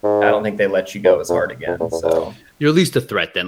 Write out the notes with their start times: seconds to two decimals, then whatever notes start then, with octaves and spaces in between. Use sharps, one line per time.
0.04 G#2
1.05 F#2
1.29 F2
1.67 F2
1.80 E2
1.92 E2
2.04 E2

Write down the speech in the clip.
I don't think they let you go as hard again. So you're at least a threat then.